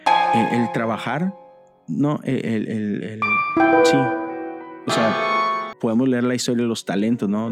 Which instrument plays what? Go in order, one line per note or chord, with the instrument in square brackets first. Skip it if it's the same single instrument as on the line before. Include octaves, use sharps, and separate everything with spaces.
[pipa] F3 G#5
[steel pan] D6
E4 G5
B4
[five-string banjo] F3 B3 G4 [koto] A3 G#4 F5 [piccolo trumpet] C#6